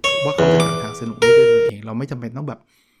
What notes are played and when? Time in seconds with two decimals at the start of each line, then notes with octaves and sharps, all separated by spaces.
0.04 C#5
0.39 E2
0.60 D6
1.22 A#4